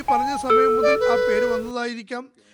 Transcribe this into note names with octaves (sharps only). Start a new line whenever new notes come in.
G#5
A4 E6
D5
B4